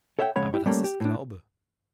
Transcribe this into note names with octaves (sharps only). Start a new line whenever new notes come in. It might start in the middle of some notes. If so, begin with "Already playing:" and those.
A4 C#5 E5 F#5 G5
F2 C#3 G#3 C#5 F#5 B5
E4 G4
G3 A3 A#3 C#4
G4
A2 D4